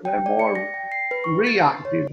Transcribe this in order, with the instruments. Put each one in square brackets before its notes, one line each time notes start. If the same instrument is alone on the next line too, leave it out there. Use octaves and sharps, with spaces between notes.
[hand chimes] G5
D5
C#7
A#6
G5
C7
B4
C#6
A6
C6
C#5